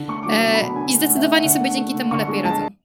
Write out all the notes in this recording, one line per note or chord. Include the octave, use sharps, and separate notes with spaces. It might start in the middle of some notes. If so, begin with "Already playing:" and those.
Already playing: D3
A3 C#6
F#3 D6
C#6
B2
B2 B5
D3 G#5
A3
F#5
A3
E5
F#5
D3
D3 F#5
A3
A3
D3
D3 C#6
G#3
G#3 A5